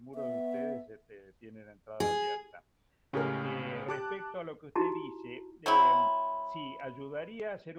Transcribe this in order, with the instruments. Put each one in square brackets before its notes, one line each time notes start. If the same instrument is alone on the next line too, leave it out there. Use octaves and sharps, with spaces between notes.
[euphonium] B3 [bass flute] E5
[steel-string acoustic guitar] G#4
[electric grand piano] C#2 A2 C#3 [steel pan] C#4 G4 A#4
[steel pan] G4 [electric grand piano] A5 D6 F#6
[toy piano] D#4 E4 F#4 G4 A5 A#5
[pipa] F#3 C4 E4